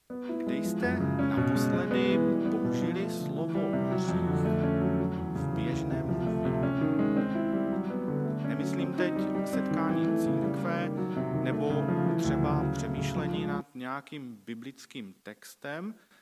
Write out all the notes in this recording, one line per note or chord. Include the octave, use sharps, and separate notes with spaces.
B3
E4
G#3
F3
F#2
C#3
C#4
B2
G#3
G#3
B3
E3
G3
B3
B2
F3
A3
D3
E3
G3
C3
F#3
F2
D3
A3
C#4
F#3
F#3
E2
C#3
E3
D2
C3
F3
A3
C3
C#4
D#3
G#3
C4
E4
G3
F#3
B3
D3
A3
C#4
F#3
C4
D#4
G3
G3
C4
D#3
E3
A3
C#3
G3
A#3
D#3
F#3
C3
D#3
A3
C#3
F3
E3
D2
C#3
F#3
A3
C#3
F3
G#3